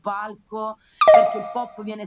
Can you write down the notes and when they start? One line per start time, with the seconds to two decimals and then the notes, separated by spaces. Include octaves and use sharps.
1.01 D6
1.08 D#5
1.14 F5